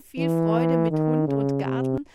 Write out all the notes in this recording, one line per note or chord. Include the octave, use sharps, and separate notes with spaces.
E3
D#3
C#3
C3